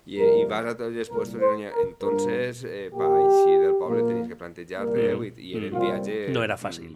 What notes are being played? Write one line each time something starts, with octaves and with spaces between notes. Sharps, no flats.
F2 C3 G3 A#3 A#4
C2 A#2 A#3 A#4
C5
A#4
G2 F3 A#3 A#4
A#2 F3 A#3 G4
A#2 F3 A#3
C2 A#2 G3 A#3
C2 A#2 G3 C4 F4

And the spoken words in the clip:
I, I vas a tots els puestos i no hi ha... Entonces, eh, pa així del poble tenies que plantejar-te, mm -hmm. eh, i, i en mm. viatge... No era fàcil.